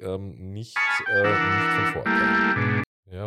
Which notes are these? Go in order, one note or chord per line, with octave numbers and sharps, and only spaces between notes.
G#5 A5 B5 C#6 D#6 F6
G5
E3 D4 A#4 F#5 E6
G3 A3 A#3 E4
G#2 B2 D4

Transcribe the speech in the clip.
ähm, nicht, äh, nicht von Vorteil. Ja,